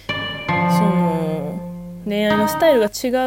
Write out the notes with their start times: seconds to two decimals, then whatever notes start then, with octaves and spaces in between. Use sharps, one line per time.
0.09 D5
0.48 F3
2.30 D#4